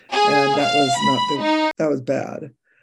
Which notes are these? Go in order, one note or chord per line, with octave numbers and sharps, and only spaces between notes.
G#4
F5
B5
D#4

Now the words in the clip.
and that was not the that was bad.